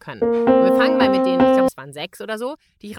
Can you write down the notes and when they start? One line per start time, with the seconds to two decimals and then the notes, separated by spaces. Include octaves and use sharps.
0.22 A#3
0.47 C4
1.01 C4
1.40 C4